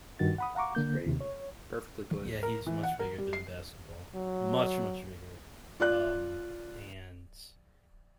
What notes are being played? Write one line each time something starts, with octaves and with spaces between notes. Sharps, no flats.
G2 D#3 F#4 A6
F#5 B5 D#6
F5 F#5 A#5 C#6 D6
D3 A#3 G6
D#2 C3
C#5
A#4
E3
F#5
A#4
G3
C7
F#3
F4 D5 F#6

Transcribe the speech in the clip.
It's crazy. Perfectly put. Yeah, he's much bigger than basketball. Much, much bigger. Um, and